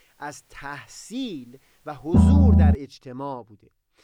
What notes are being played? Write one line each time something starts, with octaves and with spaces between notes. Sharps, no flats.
E2 G3 A3 B3